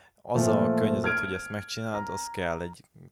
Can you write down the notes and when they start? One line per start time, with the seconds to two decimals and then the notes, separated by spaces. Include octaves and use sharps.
0.35 A#2 F3 A3
1.04 F6 G#6 D7
1.94 A#5